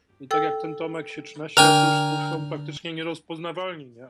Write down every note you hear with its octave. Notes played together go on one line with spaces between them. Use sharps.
A4 G5 E6
D3 D4 A#4 G5 G#5